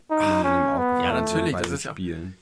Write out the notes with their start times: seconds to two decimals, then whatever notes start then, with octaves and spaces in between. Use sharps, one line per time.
0.11 D#4
0.44 C#4
0.78 B3
1.11 A3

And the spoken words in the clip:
unangenehm aufgefallen Ja, natürlich, sind bei das ist ja- Spielen.